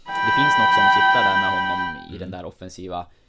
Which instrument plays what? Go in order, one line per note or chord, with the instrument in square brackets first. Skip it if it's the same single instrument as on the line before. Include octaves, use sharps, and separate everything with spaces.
[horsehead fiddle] G5 B5